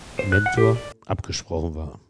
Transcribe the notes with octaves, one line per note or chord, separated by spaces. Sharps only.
C5
F#6
F#5
G4
D5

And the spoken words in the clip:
Mentor abgesprochen war.